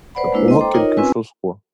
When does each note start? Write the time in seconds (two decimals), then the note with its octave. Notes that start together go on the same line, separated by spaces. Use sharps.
0.15 B4 C5 D5 F#5 B5
0.32 G#3 A#3 D4 E4 B4 C5
0.48 D#5 C6
0.61 A4 C5 G5 A#5 D6
0.74 D#4 F4 A#4 C#5 D#5
0.97 C4 C#4 F4 B4 G#5 E6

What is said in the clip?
ça provoque quelque chose, quoi.